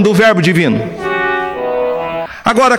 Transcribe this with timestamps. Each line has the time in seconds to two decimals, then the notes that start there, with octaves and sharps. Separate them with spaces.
0.99 C#4 F#4 G4
1.53 E2 D#3 B3
1.95 E3